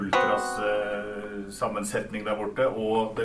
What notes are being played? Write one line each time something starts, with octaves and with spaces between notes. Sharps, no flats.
B3 C4 F#4